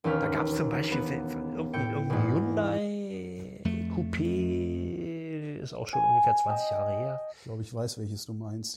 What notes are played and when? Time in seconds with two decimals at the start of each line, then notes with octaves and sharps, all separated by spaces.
0.04 E1 D#2 C#4 F6 B6
0.92 B3
1.73 A2 G5 C#7
2.10 E2 G#2
3.65 F2 A3
5.93 G#5
6.49 D#5 G5 A5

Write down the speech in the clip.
da gab es zum Beispiel für- für irgendein, irgendein Hyundai Coupé, ist auch schon ungefähr 20 Jahre her. Ich glaube, ich weiß, welches du meinst.